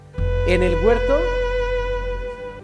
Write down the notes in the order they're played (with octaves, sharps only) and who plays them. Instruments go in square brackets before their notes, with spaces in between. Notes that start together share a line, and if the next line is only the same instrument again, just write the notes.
[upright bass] F1 [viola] B4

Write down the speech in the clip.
en el huerto